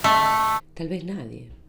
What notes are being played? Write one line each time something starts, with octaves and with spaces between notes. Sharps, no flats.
A3